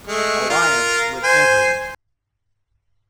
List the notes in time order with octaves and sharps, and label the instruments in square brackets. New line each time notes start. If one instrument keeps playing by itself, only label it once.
[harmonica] G#3 A3
F4 A#4
C5 G#5